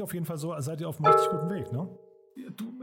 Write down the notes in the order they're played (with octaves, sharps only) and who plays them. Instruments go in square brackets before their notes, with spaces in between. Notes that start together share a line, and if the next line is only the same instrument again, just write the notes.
[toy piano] G4 A4 A#4 D#5 G#5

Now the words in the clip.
auf jeden Fall so, als seid ihr auf einem richtig guten Weg, ne? Ja, du,